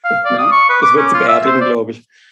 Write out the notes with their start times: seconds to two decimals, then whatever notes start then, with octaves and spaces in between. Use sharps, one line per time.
0.04 F5
0.25 D5
0.38 D#6
0.52 C#6
0.69 B4
0.82 D6
0.97 C#4
1.13 F4
1.28 E5
1.47 C5
1.61 D5